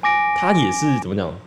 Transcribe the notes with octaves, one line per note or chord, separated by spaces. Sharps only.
G#5 D6 A#6 D7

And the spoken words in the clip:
他也是怎么讲？